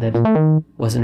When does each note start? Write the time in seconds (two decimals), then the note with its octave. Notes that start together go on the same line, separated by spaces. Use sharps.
0.15 A#2
0.25 A3
0.35 D#3